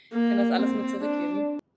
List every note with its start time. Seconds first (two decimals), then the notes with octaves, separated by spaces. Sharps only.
0.13 A#3
0.56 C4
1.01 D4